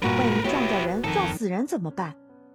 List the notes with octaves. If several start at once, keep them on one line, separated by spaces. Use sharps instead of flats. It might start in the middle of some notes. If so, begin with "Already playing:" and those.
G2 A#2 F#4 A#4 B4
B3 E4 F#4 G4 C#5
F2 D#3 A4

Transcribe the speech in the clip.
万一撞着人、撞死人怎么办？